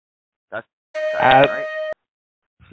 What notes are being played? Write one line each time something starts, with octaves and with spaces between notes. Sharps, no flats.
D#5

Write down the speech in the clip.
That's sad, Uh, right?